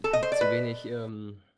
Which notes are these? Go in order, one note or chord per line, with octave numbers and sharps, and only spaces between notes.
A4
D#5
C5
D5
B4